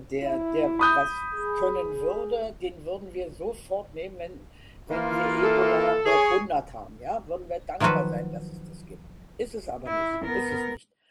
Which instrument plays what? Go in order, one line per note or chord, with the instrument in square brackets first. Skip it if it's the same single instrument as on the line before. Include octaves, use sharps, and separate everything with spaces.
[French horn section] E4
[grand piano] B5 D#6 G6
[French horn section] G#4
[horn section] E3 A#3 F4
[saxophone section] A4
[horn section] G#4 C#5
[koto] D#3 F3 F#3 F4 F#4 B4
[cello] E4
B3 A#4